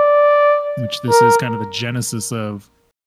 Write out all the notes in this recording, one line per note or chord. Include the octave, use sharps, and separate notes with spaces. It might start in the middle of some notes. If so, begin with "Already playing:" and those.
Already playing: D5
A#4